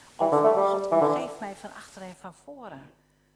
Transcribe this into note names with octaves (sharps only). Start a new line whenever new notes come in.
E3
D3
A3
G3
E3
D3